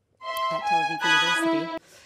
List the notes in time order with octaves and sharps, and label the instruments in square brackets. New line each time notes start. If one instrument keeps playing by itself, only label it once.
[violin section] E5 C6
G#5
A5 B5 D#6 F#6 G#6
E4